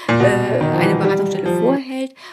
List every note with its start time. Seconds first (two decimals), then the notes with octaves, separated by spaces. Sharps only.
0.09 A#2
0.20 B2
0.61 D#3
0.74 F3
0.82 E3
1.04 G3
1.46 F3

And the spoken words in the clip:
äh, eine Beratungsstelle vorhält